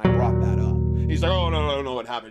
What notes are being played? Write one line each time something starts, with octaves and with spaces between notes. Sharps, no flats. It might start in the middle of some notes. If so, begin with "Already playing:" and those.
D#2 A#2 F#3